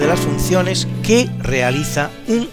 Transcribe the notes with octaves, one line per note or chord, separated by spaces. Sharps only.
B1 G#3 D4 F#4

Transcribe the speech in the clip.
de las funciones que realiza un